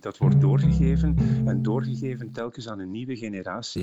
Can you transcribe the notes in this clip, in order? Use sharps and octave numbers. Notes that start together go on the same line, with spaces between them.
C#3 G3
C2 E3
C3 A3